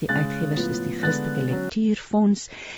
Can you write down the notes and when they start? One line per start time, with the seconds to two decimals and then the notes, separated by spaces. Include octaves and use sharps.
0.09 C#3 G#3 C#4 F#6 A6
0.56 A2 F3 B3
1.03 D3 G#3 B3 F#6 A6
1.50 F#3 C#4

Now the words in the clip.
Die uitgewers is die Christelike Lektuurfonds